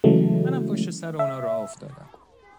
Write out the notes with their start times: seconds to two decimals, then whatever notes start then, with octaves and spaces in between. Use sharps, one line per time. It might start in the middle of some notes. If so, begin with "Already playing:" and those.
0.04 C#3 E3 F#3 G#3 A3
1.19 E5